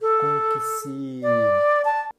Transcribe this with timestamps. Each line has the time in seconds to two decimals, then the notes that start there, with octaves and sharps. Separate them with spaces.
0.01 A4
1.23 D5
1.85 A5